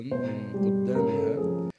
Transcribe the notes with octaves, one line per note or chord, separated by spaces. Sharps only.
B2 C5
G3
C#3 A#4
A4
F3 G#4